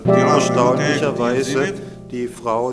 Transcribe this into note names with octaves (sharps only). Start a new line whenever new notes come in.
B2 F3 G#3 G4 D5 E5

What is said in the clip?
Tirana Erstaunlicherweise die Frau,